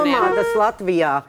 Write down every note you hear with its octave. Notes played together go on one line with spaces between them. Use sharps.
A#5
F#4
A#4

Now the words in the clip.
domātas Latvijā?